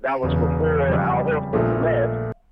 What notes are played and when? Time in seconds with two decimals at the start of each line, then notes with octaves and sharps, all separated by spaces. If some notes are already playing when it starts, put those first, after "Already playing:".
0.24 E1 E2 C#3
0.88 F2 C#3 G3
1.53 A#1 A#2 F3 A3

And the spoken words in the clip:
That was before Al Horford left.